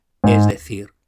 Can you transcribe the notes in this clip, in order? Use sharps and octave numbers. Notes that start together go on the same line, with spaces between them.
G#2